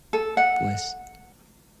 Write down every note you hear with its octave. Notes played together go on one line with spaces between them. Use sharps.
A4
F#5